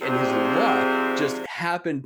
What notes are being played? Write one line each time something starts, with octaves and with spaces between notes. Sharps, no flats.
G#2 C3 F3 G3 C4